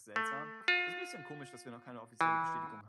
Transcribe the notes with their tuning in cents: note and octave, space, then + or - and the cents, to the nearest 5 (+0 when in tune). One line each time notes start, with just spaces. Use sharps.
A3 +10
F4 +30
E3 -20